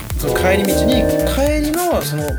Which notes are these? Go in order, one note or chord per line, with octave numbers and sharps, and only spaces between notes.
B2 F3 G#4 B4
D#3 C4 D4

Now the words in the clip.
その帰り道に帰りのその